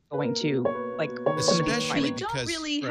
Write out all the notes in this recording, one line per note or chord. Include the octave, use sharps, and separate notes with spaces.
B4
A#3 A#4
B2
A#3
C#5
A#3 B4
A#3
B2
D#3 C#5
B4
A#3 C#5
D#3
A#3
A#3